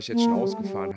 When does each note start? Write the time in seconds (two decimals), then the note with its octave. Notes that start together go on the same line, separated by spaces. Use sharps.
0.11 A#3
0.34 G3
0.48 A3
0.62 G3